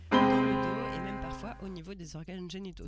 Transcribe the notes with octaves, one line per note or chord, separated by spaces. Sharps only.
C3 G#3 C4 B5 G7